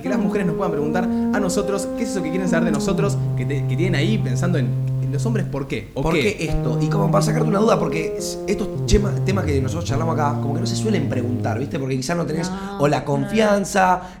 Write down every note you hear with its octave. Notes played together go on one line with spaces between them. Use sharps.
C4
A#3
G#3
A#3
C4
A#3
G#3
F3
D#3
C3
C3
D#3
F3
G#3
F3
C3
A#2
C3
G#2
F2
G#2
A#2
G#2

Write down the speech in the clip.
que las mujeres nos puedan preguntar a nosotros qué es eso que quieren saber de nosotros, que, te- que tienen ahí pensando en los hombres por qué. ¿O ¿Por qué? qué esto? Y como para sacarte una duda, porque estos temas que nosotros charlamos acá, como que no se suelen preguntar, ¿viste? Porque quizás no tenés No, o la confianza.